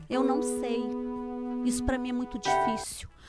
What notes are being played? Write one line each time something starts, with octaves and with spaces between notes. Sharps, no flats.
B3 G#4 B4
D3 G4 E5 F#5 B5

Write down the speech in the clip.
Eu não sei. Isso para mim é muito difícil.